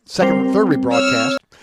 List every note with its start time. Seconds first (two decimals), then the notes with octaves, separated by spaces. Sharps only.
0.22 G3 C4 A#4 C5
0.89 C#5 E6 F6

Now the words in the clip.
second third rebroadcast,